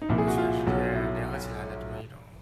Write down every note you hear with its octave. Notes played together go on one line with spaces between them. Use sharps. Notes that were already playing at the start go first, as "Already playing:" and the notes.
D#4
C2 A#2 F3 E4
G#4
F#4
F4
B1 B2 F#3
E4